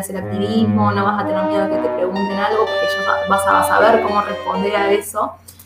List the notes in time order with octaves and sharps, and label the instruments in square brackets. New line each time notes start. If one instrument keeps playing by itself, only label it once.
[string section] G#2
G#2
[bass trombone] D#4 [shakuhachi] D#5
[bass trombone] B2
[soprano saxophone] A#5
D5
G4
D5
D5
D4
F#4
D#5
C5
A#4
E4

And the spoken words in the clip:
hacer activismo, no vas a tener miedo de que te pregunten algo porque ya vas a saber cómo responder a eso.